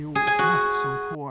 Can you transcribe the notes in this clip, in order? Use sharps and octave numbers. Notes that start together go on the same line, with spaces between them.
G#4
G#5
F#4